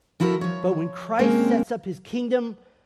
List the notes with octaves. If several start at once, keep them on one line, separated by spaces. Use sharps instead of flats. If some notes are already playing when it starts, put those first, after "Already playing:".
F3 E4 F#4 A4 A#4
F3 C#5
C3 G#3 A#3 C4 C#4 C#5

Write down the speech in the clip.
But when Christ sets up his kingdom